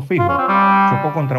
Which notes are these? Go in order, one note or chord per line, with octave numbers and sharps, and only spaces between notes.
F4
C#4
C4
G3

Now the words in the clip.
fijo, chocó contra